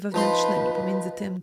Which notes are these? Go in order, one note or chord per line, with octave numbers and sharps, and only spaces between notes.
F3 D#4 B4 C6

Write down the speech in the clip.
wewnętrznymi pomiędzy tym,